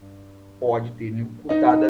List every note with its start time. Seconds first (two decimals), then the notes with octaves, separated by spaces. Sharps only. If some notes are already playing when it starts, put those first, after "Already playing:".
Already playing: G2
1.49 D#4 D#5
1.71 D#4 D#5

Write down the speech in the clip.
pode ter encurtado a